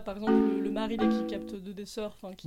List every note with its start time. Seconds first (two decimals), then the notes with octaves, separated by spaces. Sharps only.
0.27 A3 C#4 F#4 A4
0.99 A3 E4 B4